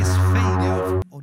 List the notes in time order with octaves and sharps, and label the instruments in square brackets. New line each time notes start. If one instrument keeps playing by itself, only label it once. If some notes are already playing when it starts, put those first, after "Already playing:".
Already playing: [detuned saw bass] F#2